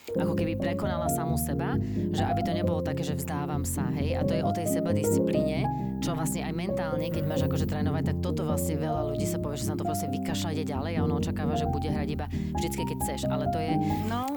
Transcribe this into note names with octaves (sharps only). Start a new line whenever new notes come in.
A#4
G2 F3 G#3 C#4 C5
G#1 C5
G2 F3 G#3 C#4 C#5
D#2 D#5
C#5
D#5
C#3 F3 A#3 F5
D#2
C#3 F3 A#3
G#1
G2 F3 G#3
G#1 G5
F5
G2 F3 G#3 F5
D#5
F2 C5
C#3 F3
F2
C#3 F3
F1
F2 C3 D#3 G3
F1
C5
F2 C3 D#3 G3 C#5
D#5
G#2 F5
F3 G#3 C#4 D#5
G#2 C5
A#4
F3 G#3 C#4
C5
C2 D#5
C3 D#3
G#5
C2
C3 D#3
C2
A#2 F3
C2 C#5
A#2 F3 C5
G1 C#5
C#5
F2 C#3 C5
G1
F2 C#3
F2
D#3 A#3
F2 C#5
D#3 A#3
F5
A#1 D#5
G#2 F3
A#1
G#2 F3
G2 F5
G3 C4
G2
G3 C4
G1
F2 D#3 A#3
G1
F2 D#3 A#3
F5
F1 G5
D#2 D#3 G3
F1
D#2 D#3 G3
C#2 G#5
C3 G3 A#5
C#2 G#5
C3 G3 D#5
G1 F5
G2 D#3 G#3 D#4 G5
G1 G#5